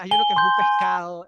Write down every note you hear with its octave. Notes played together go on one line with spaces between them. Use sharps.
G#5 G7
C6 G6
G#5